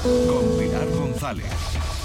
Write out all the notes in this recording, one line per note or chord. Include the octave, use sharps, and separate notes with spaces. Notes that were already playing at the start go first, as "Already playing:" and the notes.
A3 B3 B4
E3
A2
E4
A3
E3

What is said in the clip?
Con Pilar González.